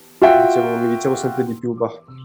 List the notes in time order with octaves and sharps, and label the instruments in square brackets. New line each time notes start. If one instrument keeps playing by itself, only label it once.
[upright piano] F4 F#4 E5 G5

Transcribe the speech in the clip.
dicevo, mi dicevo sempre di più, bah,